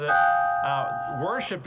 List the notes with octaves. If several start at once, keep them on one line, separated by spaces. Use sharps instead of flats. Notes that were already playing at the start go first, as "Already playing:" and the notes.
F5 G5 G#5 D#6 F#6 G6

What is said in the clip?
that uh, worship